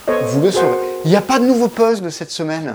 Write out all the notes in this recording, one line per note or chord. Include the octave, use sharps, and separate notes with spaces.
B3 A4 C5 C#5 D#5
F#4 G#4 A#4 C5 F#5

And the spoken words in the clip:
Vous le saurez. Il n'y a pas de nouveau puzzle cette semaine.